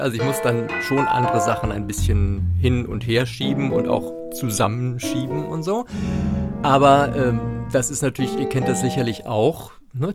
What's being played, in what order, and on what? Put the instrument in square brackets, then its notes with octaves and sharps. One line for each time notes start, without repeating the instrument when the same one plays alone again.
[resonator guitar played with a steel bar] G#3 A3 A#4
[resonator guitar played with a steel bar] F4 [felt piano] F#6 B6 D#7
[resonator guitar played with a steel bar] A5 [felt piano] F6
[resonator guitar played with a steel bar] A2 [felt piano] C5 F5 C6
[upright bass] D#4
F1
F2
B3
A1 A#2
[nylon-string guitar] C3 E3 F3 G#3 A#3 D4
B3 E4 B4
C#4 D#4 E4
F#4 A#4
[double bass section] F#1 D#2 C#3 F#3 G#3 A3
B1 A#2 A#3
[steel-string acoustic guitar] A3 G4
F#2 A#3 A#4 B4 D#5 G5